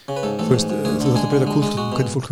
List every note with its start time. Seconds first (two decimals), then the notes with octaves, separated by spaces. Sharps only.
0.08 C#3
0.16 B4
0.23 G#2 A4
0.39 A1 A4
0.54 G#2
0.70 G#2
0.85 D2 G#4
1.00 D3
1.05 A4
1.16 G#3 G#4
1.31 D3
1.47 G#3
1.62 G#3
1.77 G#3 F#4
1.92 B2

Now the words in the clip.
þú veist, þú þarfst að breyta kúltúrin hvernig fólk